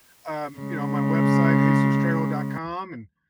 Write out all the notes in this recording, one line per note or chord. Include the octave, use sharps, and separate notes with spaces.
C#3 G#3